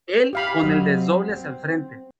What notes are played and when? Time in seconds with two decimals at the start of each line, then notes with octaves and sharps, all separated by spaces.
0.33 G4 F5 B5
0.63 F#3 C4 D#5
1.29 C4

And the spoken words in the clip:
Él con el desdoble hacia el frente,